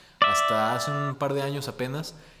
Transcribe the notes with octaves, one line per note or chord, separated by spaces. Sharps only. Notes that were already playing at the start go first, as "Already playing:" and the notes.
D5 E5